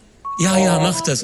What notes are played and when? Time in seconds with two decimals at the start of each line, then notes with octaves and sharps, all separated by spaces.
0.25 C#6
0.50 D#3 F#3 C#5 F5 A#5
0.92 E4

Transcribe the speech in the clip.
Ja, ja, mach das.